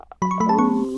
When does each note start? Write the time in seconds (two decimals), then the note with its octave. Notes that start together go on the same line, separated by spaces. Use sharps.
0.22 F#3 B5
0.31 C#6
0.40 A3 B5
0.49 A5
0.59 B3 C#6